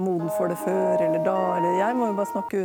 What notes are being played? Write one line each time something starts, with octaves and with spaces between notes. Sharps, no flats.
G#3 F#5 A5
C#3
D#4 G4 F5
F4 A4 A#5
E4 A#4
A#4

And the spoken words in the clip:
moden for det før eller da. Eller jeg må jo bare snakke